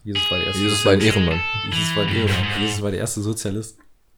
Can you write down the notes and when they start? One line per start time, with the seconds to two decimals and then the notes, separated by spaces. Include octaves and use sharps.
0.16 G#4
1.01 G#3
1.32 A4
1.72 E3
2.08 G2
2.28 G#2
2.43 G#2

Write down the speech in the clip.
Jesus war der erste. Jesus war ein Sozialist. Ehrenmann. Jesus war ein Ehrenmann. Jesus war der erste Sozialist.